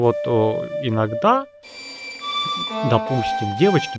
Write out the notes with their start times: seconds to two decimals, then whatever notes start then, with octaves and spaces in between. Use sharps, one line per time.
0.03 D5
1.66 D7
2.22 D6
2.70 A3
3.09 G5
3.58 G5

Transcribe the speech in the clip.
вот о, иногда, допустим, девочке